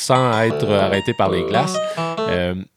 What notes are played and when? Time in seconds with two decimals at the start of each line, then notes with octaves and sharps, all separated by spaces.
0.15 B5
0.33 B4
0.50 D2
0.79 C#2
0.94 A#5
1.26 A1
1.54 F#3
1.74 D#5
1.97 E3
2.18 A3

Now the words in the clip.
être arrêtés par les glaces. Euh,